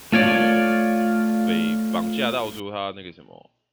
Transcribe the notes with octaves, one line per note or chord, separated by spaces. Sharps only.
A3 F4 C#5 D5